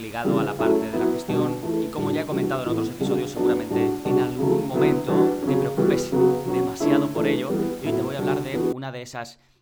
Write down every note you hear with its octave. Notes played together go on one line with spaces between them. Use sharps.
C#3 E3 G3
F#3 A3 C#4 E4
F#3 B3 E4
B2 G3 D4 F#4
E3 A3 E4
A2 G3 D4 F#4
E3 G3 D4 F#4
A2 E3 B3
C#3 G3 D4 F#4
F#3 B3 D4 F#4
A2 G3 D4 F#4
B2 G3 D4 F#4
C#3 F#3 A3
D3 F#3 B3 E4
E3 G3 D4 F#4
C#3 F#3 C#4
E3 G3 B3 F#4
C#3 F#3 B3 F#4
F#3 C#4 F#4
D3 A3 C#4 E4
E3 A3 D4
E3 G3 B3
A2 F#3 B3 E4
D3 G3 D4 F#4
E3 B3 D4 F#4